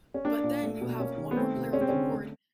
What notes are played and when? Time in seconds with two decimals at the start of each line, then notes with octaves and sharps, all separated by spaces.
0.14 C#4
0.25 A#3 D4
0.43 A#2
0.62 A3
0.81 B2
0.99 A#3 C#4
1.18 D#3
1.31 B3
1.36 A3 C4
1.55 C3
1.73 G#3 C#4
1.81 C4
1.89 D3 C#4
2.11 A3